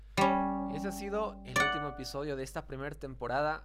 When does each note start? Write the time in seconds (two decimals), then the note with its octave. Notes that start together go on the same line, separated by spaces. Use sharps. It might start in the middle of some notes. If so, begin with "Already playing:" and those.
0.17 G3 C#4
1.56 D5 F#5